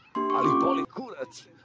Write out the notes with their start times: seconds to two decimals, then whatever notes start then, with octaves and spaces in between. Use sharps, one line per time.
0.15 A#3 D4 G4 C6
0.30 C#6
0.44 C#4 F4 A4 D6